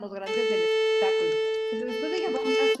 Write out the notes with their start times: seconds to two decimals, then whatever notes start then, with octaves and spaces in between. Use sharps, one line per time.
0.26 A4
1.89 A4
2.43 A4